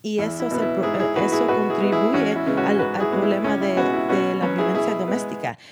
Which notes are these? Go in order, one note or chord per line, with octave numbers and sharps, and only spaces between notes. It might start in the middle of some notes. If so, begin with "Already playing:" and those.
E2 E4
E4
B2 B3
E4
G#2 E4 G#4
E4 G#4
E3 B3 F#4 B4
E4 G#4
B2 F#4 B4
E4 G#4
G#3 B3
E4 G#4
E2 C#4 F#4
E4
C#3 G#3 B3
C#4 F#4
G#2 F#4 B4
E4 G#4
G#3 B3
E4
C#2 C#4
E4
B2 G#3 B3 C#4 F#4
E4
B2 C#4 F#4
F#3 B3 C#4
E4 G#4
B2 E4 G#4
G#3 B3